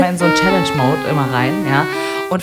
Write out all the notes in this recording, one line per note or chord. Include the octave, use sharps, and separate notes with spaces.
D#4 A#4
C#4 A4
C4 G#4
C#4 G4
D#4
F#4
E4 G4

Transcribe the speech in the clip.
immer in so einen Challenge-Mode immer rein, ja. Und